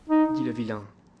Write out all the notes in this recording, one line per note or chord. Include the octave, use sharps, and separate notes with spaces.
D#4